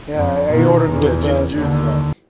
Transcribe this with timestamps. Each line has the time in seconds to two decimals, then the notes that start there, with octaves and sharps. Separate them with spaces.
0.15 F2
0.51 B2 D#3
0.90 E2
1.54 D#2 D3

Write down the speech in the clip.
Yeah, I ordered Yeah, with Gene uh, and Jude's no,